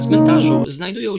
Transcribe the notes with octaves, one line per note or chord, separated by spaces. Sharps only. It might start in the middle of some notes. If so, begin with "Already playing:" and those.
Already playing: C3 D#3 A#3 C#4
D#4
D#4